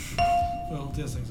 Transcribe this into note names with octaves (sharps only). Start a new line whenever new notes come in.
F5